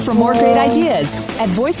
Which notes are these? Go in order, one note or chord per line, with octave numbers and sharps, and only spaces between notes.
A#3